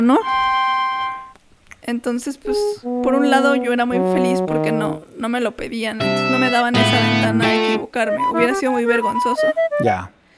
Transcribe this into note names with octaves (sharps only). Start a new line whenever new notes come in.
G5 C6
G#4
B3
F#3
D#3
C3 G3 D4 E5
A2 G#3 B3 F4 E5
D3 A3 F5
A3 F4 A4 D#5 G5
D#5
B5
E4
G4
G#5
A#4
B5
B5
D#5
E5
D5
F#5